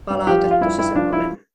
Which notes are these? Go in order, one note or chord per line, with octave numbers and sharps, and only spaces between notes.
G2
F3 G4
F3
F4
G2 E4
G2 E4
F3 D4
F3 E4